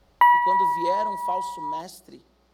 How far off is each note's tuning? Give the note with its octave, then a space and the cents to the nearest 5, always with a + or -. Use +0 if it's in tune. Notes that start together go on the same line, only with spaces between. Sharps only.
B5 -30